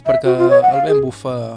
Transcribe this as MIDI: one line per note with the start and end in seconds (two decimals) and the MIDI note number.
0.06 0.17 76
0.24 0.34 66
0.37 0.48 65
0.49 0.61 73
0.62 0.71 78
0.73 0.87 77
0.88 0.99 68